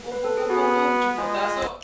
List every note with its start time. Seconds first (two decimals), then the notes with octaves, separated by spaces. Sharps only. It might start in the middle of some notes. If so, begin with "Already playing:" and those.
0.12 B4
0.24 A4
0.37 G#4
0.50 B3 F#4
1.18 G#3 F4